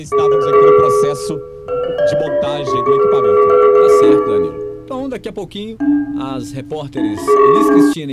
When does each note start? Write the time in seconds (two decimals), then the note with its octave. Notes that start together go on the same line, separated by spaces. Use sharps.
0.12 G#4
0.31 C5
0.42 B4
0.53 G#4
0.63 B4
1.68 B4
1.83 C5
1.98 D5
2.13 D5
2.27 F4
2.47 F4
2.67 G4
2.86 G#4
2.99 B4
3.12 G#4
3.24 B4
3.37 G#4
3.50 B4
3.62 G#4
3.75 B4
3.89 G#4
4.03 D#4
5.80 D4
6.97 D#4
7.17 F4
7.28 G#4
7.36 G4
7.56 D#4
7.69 D4